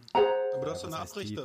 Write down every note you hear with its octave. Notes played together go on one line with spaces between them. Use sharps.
G#4 C5 F#5 A#5